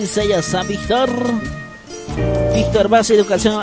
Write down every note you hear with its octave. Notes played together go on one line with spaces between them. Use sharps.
D#5
A#1 F2 F#3 D#4 G4 A#4 D5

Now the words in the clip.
Dice ella, ¿sa Víctor? Víctor, más educación.